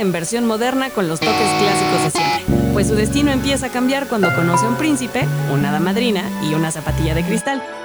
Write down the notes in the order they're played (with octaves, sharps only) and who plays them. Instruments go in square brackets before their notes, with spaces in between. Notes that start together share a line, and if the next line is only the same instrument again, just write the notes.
[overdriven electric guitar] D#3 F#4
F4 G#5
[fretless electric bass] C#2 F#2 A#2
[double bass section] C3 [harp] F5
[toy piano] B5
[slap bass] D3
G3
C2
F3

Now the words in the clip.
en versión moderna con los toques clásicos de siempre, pues su destino empieza a cambiar cuando conoce a un príncipe, una hada madrina y una zapatilla de cristal.